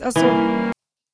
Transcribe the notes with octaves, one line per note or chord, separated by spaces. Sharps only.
E3 G3 A#3 C#4 E4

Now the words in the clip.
Alltså,